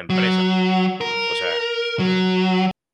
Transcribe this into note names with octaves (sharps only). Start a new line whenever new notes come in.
F#3
A#4
F#3